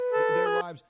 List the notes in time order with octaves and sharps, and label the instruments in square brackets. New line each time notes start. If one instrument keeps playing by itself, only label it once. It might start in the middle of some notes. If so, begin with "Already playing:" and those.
Already playing: [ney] B4
[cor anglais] A4
G#4